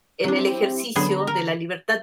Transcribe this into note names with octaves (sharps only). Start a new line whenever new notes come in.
F#3 C4 D4 E4 G4
D3 F#3 B3 C#4 G#4 C#5
A#5
A#4